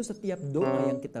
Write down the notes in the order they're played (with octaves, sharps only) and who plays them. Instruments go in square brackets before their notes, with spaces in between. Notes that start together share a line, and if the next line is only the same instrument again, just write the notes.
[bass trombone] C3 [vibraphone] C#4 C#5